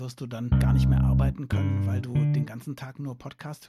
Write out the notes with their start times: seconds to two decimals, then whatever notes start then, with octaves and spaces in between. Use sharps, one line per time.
0.51 C2
1.52 G2
2.15 D3